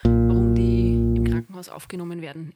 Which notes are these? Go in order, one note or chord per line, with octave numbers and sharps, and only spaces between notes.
B1 A#2